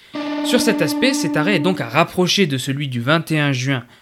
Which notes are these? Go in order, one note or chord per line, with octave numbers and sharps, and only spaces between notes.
D4 D#4